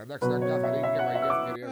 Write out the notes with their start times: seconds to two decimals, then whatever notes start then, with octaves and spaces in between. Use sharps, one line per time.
0.21 B2 F#3 B4
0.41 C#5
0.63 E5
0.83 E5
0.99 F#5
1.15 E5
1.22 E6
1.30 D6